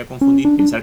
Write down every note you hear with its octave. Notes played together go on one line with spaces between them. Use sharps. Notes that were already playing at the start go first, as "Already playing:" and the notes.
C#4
D4
D4